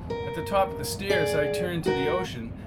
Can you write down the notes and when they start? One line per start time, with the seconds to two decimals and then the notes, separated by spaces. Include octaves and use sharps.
0.10 A#4
1.10 G#4 D5
1.86 F#4 A#4